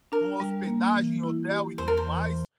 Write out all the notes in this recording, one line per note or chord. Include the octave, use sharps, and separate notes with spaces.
D4 A#4
G3
A#3
E3
E4
G4
E2 C5
A#4
C5
E3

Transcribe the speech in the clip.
com hospedagem, hotel e tudo mais.